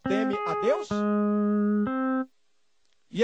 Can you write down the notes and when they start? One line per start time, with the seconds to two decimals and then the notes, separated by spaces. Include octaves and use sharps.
0.06 C4
0.33 G#4
0.91 G#3
1.87 C4